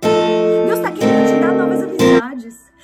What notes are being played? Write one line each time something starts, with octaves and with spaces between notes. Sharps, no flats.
F3 A3 D#4 A4
D3 A3 C4 D#4 A#4
F3 C4 F4 A#4